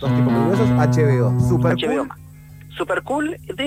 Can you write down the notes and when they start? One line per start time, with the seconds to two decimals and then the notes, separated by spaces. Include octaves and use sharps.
0.05 B2
0.29 A#2
0.53 B2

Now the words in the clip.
Dos tipos peligrosos, HBO. Super HBO super cool.